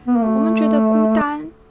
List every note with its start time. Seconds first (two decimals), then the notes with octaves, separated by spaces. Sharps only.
0.07 B3
0.16 A#3
0.24 A3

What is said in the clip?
我们觉得孤单，